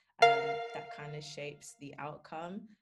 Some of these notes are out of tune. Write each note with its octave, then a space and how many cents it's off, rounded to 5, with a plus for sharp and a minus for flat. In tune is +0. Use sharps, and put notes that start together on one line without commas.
A#4 +0 F5 +0